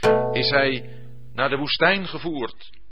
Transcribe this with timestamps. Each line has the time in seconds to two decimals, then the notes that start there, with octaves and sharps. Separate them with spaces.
0.03 B2 A3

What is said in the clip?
is hij naar de woestijn gevoerd,